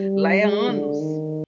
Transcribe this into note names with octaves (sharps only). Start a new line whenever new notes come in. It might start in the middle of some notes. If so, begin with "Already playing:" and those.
Already playing: G3
G#3
D3
D#3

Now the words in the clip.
Lá é anos.